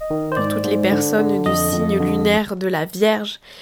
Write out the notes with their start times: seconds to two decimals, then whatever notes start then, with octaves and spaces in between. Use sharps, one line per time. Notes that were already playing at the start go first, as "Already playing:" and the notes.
Already playing: D#5
0.10 D#3
0.32 C5
0.37 G#2 D5
0.64 G#2
0.91 D3
1.18 D3
1.46 F2 D#5
1.73 F2
2.00 D3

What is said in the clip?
Pour toutes les personnes du signe lunaire de la Vierge,